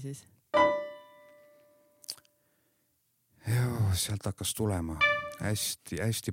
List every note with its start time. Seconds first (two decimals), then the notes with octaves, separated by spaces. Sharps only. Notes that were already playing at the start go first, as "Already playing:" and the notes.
0.54 D5 B5
5.01 D5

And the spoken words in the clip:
siis? joo, sealt hakkas tulema hästi-hästi